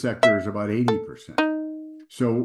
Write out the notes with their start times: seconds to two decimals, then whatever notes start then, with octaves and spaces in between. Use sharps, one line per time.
0.23 E5
0.88 A4
1.38 D#4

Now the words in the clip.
sector is about 80%. So